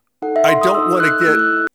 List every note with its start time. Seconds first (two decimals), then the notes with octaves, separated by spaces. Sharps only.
0.22 D#4 A4 F#5
0.36 E5
0.48 C6
0.61 D#6
0.74 D#4 A4 E6
1.00 F#6
1.21 E6
1.26 A3 E4 A4 F#6
1.39 F#6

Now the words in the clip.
I don't want to get